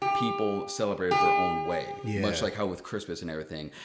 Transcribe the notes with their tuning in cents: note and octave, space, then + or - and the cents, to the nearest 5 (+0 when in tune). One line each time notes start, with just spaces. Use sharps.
G4 +25
G4 +45